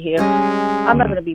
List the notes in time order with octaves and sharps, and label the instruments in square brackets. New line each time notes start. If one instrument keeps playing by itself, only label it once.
[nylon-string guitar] G3 C#4 D#5 [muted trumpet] G#3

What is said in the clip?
here. I'm not Mhm. going to be